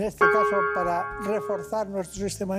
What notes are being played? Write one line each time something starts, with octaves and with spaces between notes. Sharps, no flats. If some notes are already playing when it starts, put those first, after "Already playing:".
G#4 C#6 F6 G6